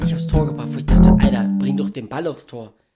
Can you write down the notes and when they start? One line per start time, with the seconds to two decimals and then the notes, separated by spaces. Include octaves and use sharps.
0.02 E3
0.33 D3 A#3
0.88 E1 F3
1.23 G3 D4